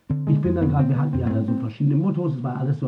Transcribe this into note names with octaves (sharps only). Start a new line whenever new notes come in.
D3 C4
D3 G#3
F2 G#3
F2 B3
D3 C4
D3 B3
F2 C4
B3
G#2 C4
C4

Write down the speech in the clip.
Ich bin dann gerade, wir hatten ja da so verschiedene Mottos, es war alles so